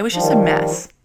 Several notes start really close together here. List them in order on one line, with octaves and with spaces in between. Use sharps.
F3 G3 D#3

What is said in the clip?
was just a mess.